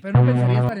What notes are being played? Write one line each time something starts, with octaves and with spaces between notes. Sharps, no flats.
B2